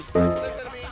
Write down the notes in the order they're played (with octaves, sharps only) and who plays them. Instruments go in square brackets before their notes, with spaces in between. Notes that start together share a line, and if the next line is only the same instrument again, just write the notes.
[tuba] F2 [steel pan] A4 C5 D#5